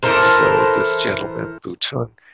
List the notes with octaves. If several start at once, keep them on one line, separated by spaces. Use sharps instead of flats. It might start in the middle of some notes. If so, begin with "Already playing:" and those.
E3 A4 A#4 C5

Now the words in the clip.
so this gentleman, Buton,